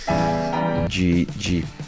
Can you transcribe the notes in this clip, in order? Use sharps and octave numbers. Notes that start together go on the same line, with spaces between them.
C#3 E3 G3 B3 E5 G#5
C#3 E3 G3 B3 G5 A#5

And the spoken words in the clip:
de, de